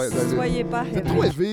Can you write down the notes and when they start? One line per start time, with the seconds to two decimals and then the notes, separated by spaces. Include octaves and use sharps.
0.11 D3 F3 A#3 E4
1.05 F2 C3 E3